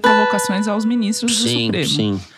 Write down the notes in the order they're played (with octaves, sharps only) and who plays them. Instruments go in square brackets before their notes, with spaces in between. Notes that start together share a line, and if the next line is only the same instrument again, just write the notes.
[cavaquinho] B4 A5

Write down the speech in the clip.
provocações aos ministros do Sim, Supremo. Sim.